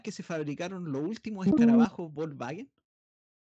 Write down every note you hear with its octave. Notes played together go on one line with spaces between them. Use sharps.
G3
D#4
A#3